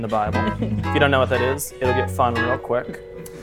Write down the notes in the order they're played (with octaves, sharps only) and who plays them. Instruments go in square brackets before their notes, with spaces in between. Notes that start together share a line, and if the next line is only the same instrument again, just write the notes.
[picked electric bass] E2
[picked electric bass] F#2 [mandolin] E4 C5 D#5
[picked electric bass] G#1 G#2
A1 A2
G#1 G#2
E2
[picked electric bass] F#2 [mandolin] E4 G#4 C#5
[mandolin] A3 C4 D#4 A4
[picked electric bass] F#2 [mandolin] G#4 C5 D#5 A5
[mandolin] A3 C#4 E4 G#4